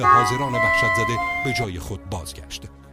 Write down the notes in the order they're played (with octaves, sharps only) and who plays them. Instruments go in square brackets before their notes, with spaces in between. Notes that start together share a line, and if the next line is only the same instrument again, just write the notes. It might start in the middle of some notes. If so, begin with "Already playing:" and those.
[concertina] F#4 G#4
B5
[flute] E5 [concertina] C6
[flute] F5